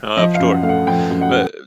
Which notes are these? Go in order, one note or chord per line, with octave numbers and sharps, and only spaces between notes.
F3 D#5
F5
F#2
F#5
A3 F5
F#5
F3 G5
F#2
F#5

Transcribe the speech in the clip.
Ja, jag förstår. Men,